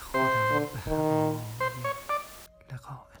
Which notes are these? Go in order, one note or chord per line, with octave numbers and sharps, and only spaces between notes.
C3 C5
D3
D#3
C5
C#5
D5